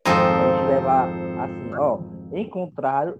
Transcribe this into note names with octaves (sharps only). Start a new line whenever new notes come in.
G#1 F2 F3 C4 D#4 A4 C5 G#5